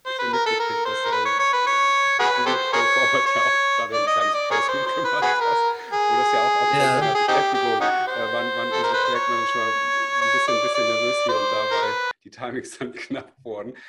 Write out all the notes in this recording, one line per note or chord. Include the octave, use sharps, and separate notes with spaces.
C5
B4
A#4
A4
A#4
C5
A#4
B4
C#5
C#5
B4
C#5
F#4 G#4 B4
G4 A4 C5
G#4 A#4 C#5
C#5
D5
D#5
D#5
D5
G#4 A#4 C#5
C5
C5
B4
F#4 G#4 B4
A#4
G#4
G4
G#4
C4 D#4 G4
G4
C#4 D#4 F#4
C5
A4
A#4
B4
C5
C#5
C#5
D5
D5
C5
A#4
B4